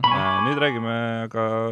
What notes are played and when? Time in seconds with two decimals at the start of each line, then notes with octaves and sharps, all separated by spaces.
0.04 B5
0.08 C#6
0.12 G#5
0.15 D6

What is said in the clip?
-hmm. Nüüd räägime ka